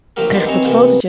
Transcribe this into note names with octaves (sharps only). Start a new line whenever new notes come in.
D2 F3 F#3 A#3 G4 A#4
A#3 B3 D#4 G4 C5
E3 C4 D#4 C#5 A#5
C3 E3 A#3 B3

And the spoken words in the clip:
kreeg ik dat fotootje.